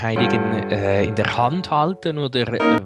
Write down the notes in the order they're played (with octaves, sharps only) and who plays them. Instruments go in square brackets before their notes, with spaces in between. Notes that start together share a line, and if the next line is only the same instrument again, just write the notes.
[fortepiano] G2 F4 [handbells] A4 C#5 F#5
[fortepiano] A#3 C#4 D#4 [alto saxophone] A#4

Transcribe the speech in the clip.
Heiligen äh, in der Hand halten oder äh,